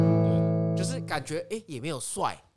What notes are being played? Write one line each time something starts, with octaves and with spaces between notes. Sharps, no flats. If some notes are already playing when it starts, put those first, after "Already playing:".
Already playing: A2 E3